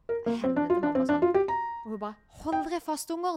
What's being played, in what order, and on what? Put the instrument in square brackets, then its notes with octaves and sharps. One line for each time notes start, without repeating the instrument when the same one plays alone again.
[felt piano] A#4
A#3
C4
D4
F4
D4
C4
D4
F4
G4
A#5
G5